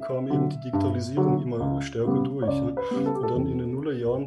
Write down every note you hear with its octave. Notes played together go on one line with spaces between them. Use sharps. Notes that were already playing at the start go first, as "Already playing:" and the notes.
Already playing: E5
D3 F#3
G2
D3 F#3
C#2
C#3 G3 B3
C#5
C#2 D5
B4
C#3 G3 B3
A4
G4
A4
E2 A4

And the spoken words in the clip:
kam eben die Digitalisierung immer stärker durch. Ja. Und dann in den Nullerjahren,